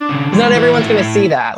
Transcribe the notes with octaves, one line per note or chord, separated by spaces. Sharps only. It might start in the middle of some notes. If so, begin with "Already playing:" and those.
Already playing: D4
C#3
E3 G#3
A2 E3 E4
E3 A3
A2